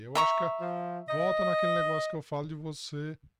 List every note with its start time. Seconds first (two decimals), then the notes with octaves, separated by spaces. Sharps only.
0.15 E5 A#5 C#6
0.60 F3
1.08 D#5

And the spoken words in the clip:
Eu acho que é- volta naquele negócio que eu falo de você